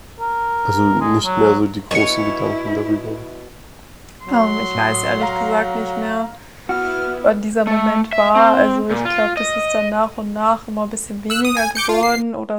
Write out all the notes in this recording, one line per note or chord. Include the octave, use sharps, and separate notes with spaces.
A#4
G#3
F#3
F#2 B2 E4 C#5 G#5 C#7
F#3 C6
A2 D#6
F5 A#5
B3 E4 F#4 F6
A3
E5
C4
A#2
F4
D#5
E6 F#6
D#6
G#5
D6 G6 C#7
F4
C7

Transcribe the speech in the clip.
also nicht mehr so die großen Gedanken darüber. Um, ähm, ich weiß ehrlich gesagt nicht mehr, wann dieser Moment war. Also ich glaube, das ist dann nach und nach immer ein bisschen weniger geworden oder